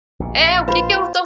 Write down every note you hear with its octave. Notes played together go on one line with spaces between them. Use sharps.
A#1 B2
F4 B4 C5 F5 B5